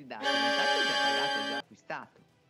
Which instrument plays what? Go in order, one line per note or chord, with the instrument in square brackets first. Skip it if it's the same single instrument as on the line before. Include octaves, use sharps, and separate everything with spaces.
[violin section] C#4 G#4 D5 G6